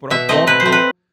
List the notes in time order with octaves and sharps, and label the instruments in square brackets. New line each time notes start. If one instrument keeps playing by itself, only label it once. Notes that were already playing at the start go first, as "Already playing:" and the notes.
[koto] B2 E5
A3 C4 D#5
B2 B4
C5
A3 C4
B4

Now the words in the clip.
a próprio